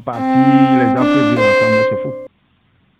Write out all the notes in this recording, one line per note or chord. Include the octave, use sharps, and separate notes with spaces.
C4
D4
C5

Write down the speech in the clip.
partis, les gens peuvent vivre ensemble, mais c'est faux.